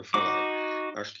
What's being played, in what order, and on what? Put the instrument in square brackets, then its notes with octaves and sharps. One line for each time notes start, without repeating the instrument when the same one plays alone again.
[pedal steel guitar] D#4 F#4 D6